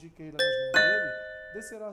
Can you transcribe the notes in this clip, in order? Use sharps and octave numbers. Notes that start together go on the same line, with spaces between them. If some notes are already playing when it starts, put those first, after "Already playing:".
C5 A6
D#5 F#6 A6 D#7